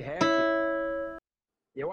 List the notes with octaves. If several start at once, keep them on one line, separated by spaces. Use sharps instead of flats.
E4 C#5